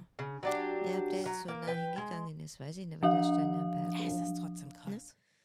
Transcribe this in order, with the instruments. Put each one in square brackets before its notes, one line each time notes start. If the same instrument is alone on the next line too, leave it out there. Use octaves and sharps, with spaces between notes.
[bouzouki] C#3
F#3 D4 G4
F#3
A#3
B4 G5
G#3
[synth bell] F3 D4 F5